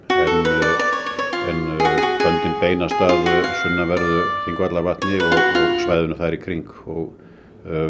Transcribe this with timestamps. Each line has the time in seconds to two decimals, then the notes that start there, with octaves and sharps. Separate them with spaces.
0.10 F#4
0.27 A4
0.45 B4
0.62 D5
0.79 D5
0.92 C#5
1.06 C#5
1.19 C#5
1.33 F4
1.80 G#4
1.85 F#4
1.98 G#4
2.03 F#4
2.20 G#4
2.91 G#4
3.09 F4
3.26 F#4
3.44 F5
3.97 D5
5.02 C#5
5.20 B4
5.32 F4
5.37 F#4
5.55 F4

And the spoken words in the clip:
en, eh, en eh, böndin beinast að eh, sunnaverðu þingvallavatni og, og svæðinu þær í kring og